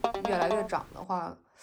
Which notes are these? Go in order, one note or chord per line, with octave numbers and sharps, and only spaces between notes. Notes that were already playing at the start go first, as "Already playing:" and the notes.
A#3
G3
A#3
A3
G3
A3